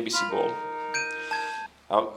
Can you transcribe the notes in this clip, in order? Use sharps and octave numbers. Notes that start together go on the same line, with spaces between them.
F4 B5 F6
D#4 A#4
G6 D7 D#7
A5 G#6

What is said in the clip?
by si bol. A